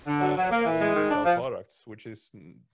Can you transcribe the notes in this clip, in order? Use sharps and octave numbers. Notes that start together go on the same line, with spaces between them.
D3
F#3
F#3
A#3
E3
G#3
D#3
D4
F3